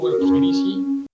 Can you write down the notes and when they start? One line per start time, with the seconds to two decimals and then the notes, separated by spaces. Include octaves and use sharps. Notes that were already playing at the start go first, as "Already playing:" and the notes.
0.01 F#4
0.10 A#4
0.20 C#4